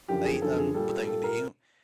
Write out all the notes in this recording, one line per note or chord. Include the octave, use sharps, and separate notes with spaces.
F#2 D3 F3 G4
G#4
F#2 D3 F3 A4
G#4
A#2 G3 A4
A#2 G3 A4
A#4